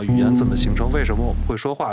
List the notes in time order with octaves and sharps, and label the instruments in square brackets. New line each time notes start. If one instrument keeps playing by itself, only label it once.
[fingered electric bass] B2
D1